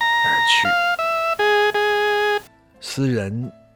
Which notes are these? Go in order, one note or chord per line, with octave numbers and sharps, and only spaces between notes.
A#5
F5
E5
G#4
G#4